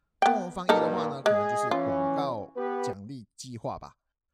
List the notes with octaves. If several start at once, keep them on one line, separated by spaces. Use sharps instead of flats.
B3 G5
G2 B2 A#3 D#4 A4 A#4
G#3 G#4 D#5
E3 C#4 F4
B3 G4 B4